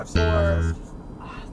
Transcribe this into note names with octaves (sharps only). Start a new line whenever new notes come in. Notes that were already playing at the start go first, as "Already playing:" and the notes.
E2